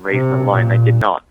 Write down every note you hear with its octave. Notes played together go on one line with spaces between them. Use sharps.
C3
A#2